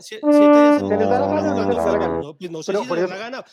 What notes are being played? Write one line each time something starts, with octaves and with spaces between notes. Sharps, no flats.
D4
G2
E2